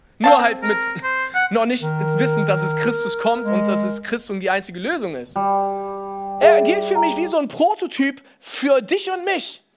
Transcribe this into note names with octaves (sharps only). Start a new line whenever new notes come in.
C4 F5 A5
C4
A#4
C5
F#5
D#3 A#4
G#3
G3
G#4 E5
A#5